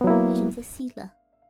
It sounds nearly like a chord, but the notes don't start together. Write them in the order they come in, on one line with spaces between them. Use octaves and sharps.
B3 F#3 E4 A#3